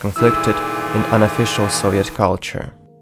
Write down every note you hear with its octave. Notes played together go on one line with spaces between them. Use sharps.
G2 A#2 E3 D#4 E4 G#4 A4 E6